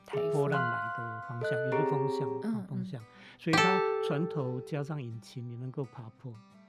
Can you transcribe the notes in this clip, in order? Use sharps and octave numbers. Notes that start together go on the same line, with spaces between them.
G#4 E5
F5 C6 F6 F#6
A4 D#5 F#6
C4 G4 G#4 C#5 A#5 D7
G4 A4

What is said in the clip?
波浪来的方向也是风向，啊风向，所以它船头加上引擎，你能够爬坡，